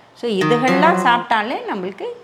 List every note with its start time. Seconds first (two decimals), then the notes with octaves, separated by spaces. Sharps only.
0.41 D#3
0.68 F3 F#3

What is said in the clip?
so இதுகள்லாம் சாப்பிட்டாலே நம்மளுக்கு